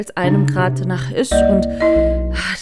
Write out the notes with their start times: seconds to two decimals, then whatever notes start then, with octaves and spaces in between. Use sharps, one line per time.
0.24 C#3 D4 D#4
0.59 C3
1.31 C2 A#3 D5 D#5
1.80 E4 D#5
1.96 B1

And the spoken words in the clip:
es einem gerade nach ist. Und ach,